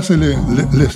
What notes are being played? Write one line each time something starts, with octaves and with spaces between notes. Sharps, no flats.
D#2
G1 C#3 G3 D4
F#1 A#2 D#3 C4
A1 C#3
D2 G#2 D3 G#3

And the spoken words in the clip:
c'est le, le,